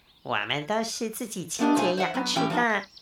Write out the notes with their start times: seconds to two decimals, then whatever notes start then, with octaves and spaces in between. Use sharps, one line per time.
1.59 A3 B3 D4 G4 D#5
1.76 B2 A3 D#4 F4 C5 G#5
1.97 C5 E5 F#5
2.14 F#3 B3
2.35 A2 E3 C#4 G4 G5
2.50 F3 F#3 A#3 D#4 F#4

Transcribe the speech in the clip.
我们都是自己清洁牙齿的。”